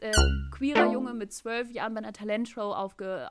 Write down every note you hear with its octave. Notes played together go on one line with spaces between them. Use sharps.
C#2 F6 F#6
A3 D4 F4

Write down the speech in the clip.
äh, queerer Junge mit zwölf Jahren bei einer Talentshow aufge,